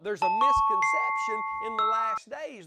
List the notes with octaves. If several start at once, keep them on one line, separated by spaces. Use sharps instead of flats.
A5
C#6
C7
E6